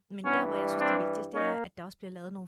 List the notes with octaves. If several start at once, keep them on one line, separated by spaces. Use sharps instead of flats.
G2 E3 G3 B3 C#4
C4 D4
A#3 C#4 D#4